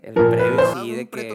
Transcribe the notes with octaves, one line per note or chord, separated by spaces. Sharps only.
A#2 F3 A#4
B4
C5